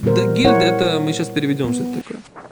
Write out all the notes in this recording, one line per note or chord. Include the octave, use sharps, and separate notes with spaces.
A#2 G3 B3 F#4 A#4 C5
G3 E4 A#4 C5 C#5 F#5
B3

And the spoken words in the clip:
Да, гильд это мы сейчас переведем, что это такое.